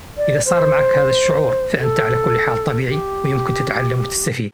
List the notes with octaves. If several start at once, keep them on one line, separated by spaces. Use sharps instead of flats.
D5
C5
A4
G4